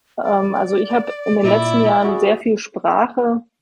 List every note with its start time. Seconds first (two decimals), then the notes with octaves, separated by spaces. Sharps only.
0.23 D5
1.44 A#2 E4
2.05 F#4 G#4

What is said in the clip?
ähm, also ich habe in den letzten Jahren sehr viel Sprache